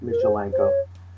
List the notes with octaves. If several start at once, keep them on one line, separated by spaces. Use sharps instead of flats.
A#4
C5
C5
C#5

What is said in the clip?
Michalenko,